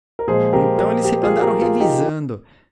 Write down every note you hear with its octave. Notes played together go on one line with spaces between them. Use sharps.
A#4
A#2 F3 G#3 G#4 C5
G4 A#4
G4 A#4
G4 A#4
F4 G#4
G4 A#4
F4 G#4
D#4 G4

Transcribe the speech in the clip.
Então eles andaram revisando